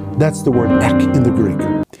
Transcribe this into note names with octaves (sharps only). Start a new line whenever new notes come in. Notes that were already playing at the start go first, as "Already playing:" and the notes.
Already playing: G2 D#3
F#2 D#3 C4
D4
C4
D4
G2 D3
D#4